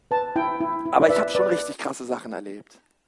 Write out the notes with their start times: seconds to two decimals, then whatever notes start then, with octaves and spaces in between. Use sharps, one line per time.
0.11 B4 A5
0.36 E4 G5
0.60 E4
0.86 E4
1.02 D5
1.10 B4 E5
1.35 B4 D5